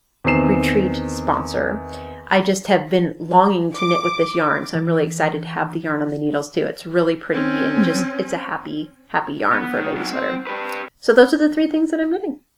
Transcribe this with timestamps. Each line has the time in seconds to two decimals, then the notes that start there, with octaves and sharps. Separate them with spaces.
0.24 E2 D#3 C4 C7 E7
3.74 D6
4.75 E3
7.32 C4 C#4
9.53 B3
9.77 D#3
9.95 C3 F#3
10.13 C4 C5
10.47 G4 B4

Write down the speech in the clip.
retreat sponsor. I just have been longing to knit with this yarn, so I'm really excited to have the yarn on the needles too. It's really pretty and mm-hmm. just it's a happy, happy yarn for a baby sweater. So those are the three things that I'm knitting.